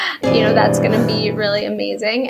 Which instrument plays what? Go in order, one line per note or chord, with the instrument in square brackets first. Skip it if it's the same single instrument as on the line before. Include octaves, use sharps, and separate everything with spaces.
[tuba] G2 [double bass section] B2 E3 G#3 [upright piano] C4 [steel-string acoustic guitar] G#4 D5 D#5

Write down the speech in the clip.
You know, that's going to be really amazing.